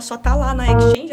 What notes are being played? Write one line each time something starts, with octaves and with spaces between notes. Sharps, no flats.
A#1
A2 A#3